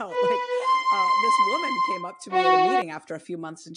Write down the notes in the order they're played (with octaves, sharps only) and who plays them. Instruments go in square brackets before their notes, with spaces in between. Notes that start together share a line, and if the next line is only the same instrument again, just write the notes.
[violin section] B4
C6
F#4